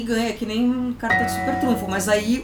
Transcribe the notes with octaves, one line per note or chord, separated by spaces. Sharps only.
F#2 E3 F#5 A#6 B6